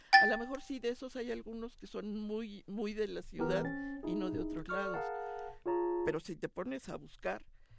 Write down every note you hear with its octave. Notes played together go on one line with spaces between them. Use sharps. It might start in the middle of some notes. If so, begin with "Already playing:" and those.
G5 A6
E3 B3 G4 A#4
C4 C#4 A6
D#4 E4 G#4
A4 D5 C#6 F6
G#4 A#4 F5 F#5 A5
F4 G#4 C#5 A5 A#5